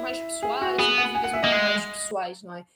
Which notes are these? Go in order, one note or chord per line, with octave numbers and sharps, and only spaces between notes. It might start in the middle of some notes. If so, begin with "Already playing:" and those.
Already playing: E4
G#4
F#4
B3 G#4
F#5
G#5
F#5
E5
A#3 D#5
G#3